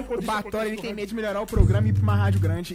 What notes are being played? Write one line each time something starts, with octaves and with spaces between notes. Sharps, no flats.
G2 A#2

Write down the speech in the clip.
O acontece ele tem medo de melhorar o programa e ir pra uma rádio grande.